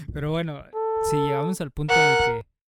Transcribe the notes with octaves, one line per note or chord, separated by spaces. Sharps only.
A4
A#4 F#5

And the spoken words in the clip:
Pero bueno, si llegamos al punto en el que